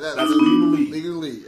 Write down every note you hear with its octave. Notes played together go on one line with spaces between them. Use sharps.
D#4
D4
D#4
B3
D4